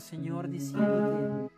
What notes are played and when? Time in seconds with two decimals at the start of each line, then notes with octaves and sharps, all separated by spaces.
0.18 C#3
0.75 G#3
1.31 C3